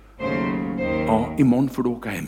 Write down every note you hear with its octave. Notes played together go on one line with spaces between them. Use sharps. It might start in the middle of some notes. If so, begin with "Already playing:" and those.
D#2 C#3 F#3 A3 C5
D#2 D#3 A#3 C5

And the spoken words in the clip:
ja imorgon får du åka hem.